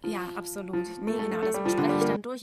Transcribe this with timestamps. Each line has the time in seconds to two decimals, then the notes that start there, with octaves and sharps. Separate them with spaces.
0.04 F3
0.73 F3
1.07 A3
1.19 A3
1.31 A3
1.42 A3
1.54 G3
1.65 F3
1.78 D3
1.89 G3
2.01 A#3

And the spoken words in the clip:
Ja, absolut. Nee, ja. genau. Das bespreche ich dann durch.